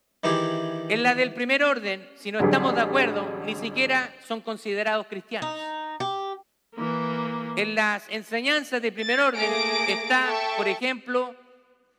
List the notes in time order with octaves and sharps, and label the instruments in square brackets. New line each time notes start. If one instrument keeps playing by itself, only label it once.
[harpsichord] D#3 E3 E4 G4 G#4
[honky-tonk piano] A1 D3 F#3 G3 G4 G#4
[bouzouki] D#4
G4
[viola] E3 A#3
[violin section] A6
A3 A#3 G#4 D6 A#6 D7
A4 E5 G5 A5 C#6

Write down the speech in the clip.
En la del primer orden, si no estamos de acuerdo, ni siquiera son considerados cristianos. En las enseñanzas de primer orden está, por ejemplo,